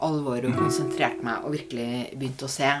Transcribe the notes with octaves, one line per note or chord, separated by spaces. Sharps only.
E4 F#4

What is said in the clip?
alvor og konsentrert meg og virkelig begynt å se.